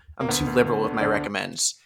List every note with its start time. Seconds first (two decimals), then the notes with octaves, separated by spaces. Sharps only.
0.21 A#3
0.29 D2 B3
0.47 D2
0.65 D2
0.84 D3
1.01 D2 D4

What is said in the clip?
I'm too liberal with my recommends.